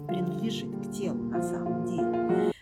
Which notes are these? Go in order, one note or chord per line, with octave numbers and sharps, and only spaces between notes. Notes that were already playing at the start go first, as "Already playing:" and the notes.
Already playing: D3
G3 F4
A#2
G3
A#2
F3 F4
A#2 F4
A#2 F4
F4
F#3 G#3 F#4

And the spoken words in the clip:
принадлежит к телу на самом деле.